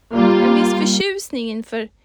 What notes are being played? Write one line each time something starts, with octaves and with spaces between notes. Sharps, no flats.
G3 A#3 F4